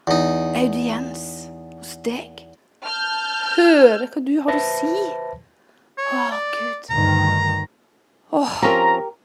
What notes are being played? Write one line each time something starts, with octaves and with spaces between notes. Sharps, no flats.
E2 D#4
A5 F6 G6
B4 C5 E5 A5 B5 A#6
C#5
D5
D2 G2 D#3 A#5
F3 C4 C#4 G4 A#4 A#5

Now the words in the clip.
Audiens hos deg høre hva du har å si. Å, Gud. Åh.